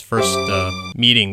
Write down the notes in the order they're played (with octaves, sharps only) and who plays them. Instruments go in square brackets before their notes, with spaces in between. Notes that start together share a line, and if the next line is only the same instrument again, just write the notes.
[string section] F#2 D6 [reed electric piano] G4 C5 E5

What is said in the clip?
first uh, meeting